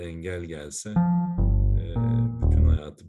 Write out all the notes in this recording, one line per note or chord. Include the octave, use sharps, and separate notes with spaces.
F3
G1
A#2
D#1